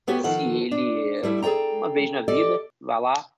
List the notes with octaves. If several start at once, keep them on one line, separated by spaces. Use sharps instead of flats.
A3 B3 F#4 G4 C#5
D#3 F3 A4 F#5
D4
G3 A3 E4
G#4 A4 D5 G5 A#5
G4 A4 D5 D#5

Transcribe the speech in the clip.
se ele, uma vez na vida, vá lá,